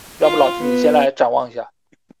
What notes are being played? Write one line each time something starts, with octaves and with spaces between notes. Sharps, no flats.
F4
B3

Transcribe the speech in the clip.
要不老季你先来展望一下。